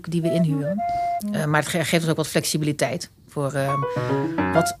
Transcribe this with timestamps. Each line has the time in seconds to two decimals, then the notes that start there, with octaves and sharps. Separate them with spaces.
0.23 E5
0.47 C#4
0.64 D5
0.78 F5
1.22 G#3
3.68 C#6
3.82 B4
3.96 B2
4.09 C#3
4.23 E3
4.38 F#2
4.55 F5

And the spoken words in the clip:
die we inhuren. maar het geeft ons ook wat flexibiliteit voor ehm, wat